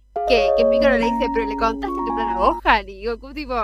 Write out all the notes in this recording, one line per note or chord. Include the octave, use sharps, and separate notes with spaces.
G#4 F5
D#5
G#4 C#5
D#5
A#3 C#5
A#3
C#4 A#5
C#4
G#4
C#4
F4 C#6
A#5
A#3 G#5
A#5
F4